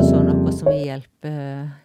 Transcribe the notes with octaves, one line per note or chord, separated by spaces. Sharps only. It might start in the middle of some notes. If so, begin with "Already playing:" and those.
Already playing: F2 C#3 G3 A#3 E5
C#5